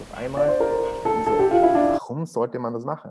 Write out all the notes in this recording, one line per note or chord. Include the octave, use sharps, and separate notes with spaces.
D5
C5
A#4
A4
A4
G4
F4
E4
D4